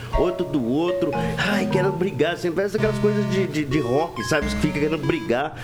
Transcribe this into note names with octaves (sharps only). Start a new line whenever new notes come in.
C#5 D#5 E5 A#5 C#6
C#5
E3 A3 A#4 G#5
G#3 B3 C#5
D3 A5
C3 G#3
F#4
C6 G#6
B1 G#3 C7
F#3
E4